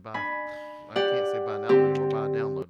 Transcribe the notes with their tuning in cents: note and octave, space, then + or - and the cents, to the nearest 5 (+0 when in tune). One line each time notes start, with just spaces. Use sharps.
D4 +40 G#5 +15 B5 +0
G4 +20 D5 +5 F#5 +5
D3 +0 C4 +0 G4 +5